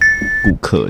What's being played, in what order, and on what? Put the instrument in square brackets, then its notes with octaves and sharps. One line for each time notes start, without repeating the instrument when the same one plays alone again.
[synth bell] A6